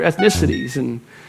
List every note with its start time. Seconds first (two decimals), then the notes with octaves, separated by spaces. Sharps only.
0.19 F#5
0.34 F2
0.52 A#6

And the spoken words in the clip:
ethnicities and